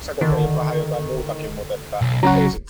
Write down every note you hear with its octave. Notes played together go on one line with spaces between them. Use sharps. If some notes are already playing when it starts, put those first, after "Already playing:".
D3 D#3
B1
C#2 F#3 C#4 F#4 A#5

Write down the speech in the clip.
Sä kokeilit vähän jotain muutakin, mutta että ei sit